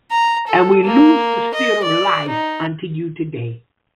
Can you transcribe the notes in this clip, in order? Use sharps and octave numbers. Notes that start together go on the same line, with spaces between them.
A#5
A4
A#3
D#5
D5
D#4